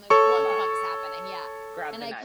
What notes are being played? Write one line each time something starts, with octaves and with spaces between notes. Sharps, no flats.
A4 C#5 C#6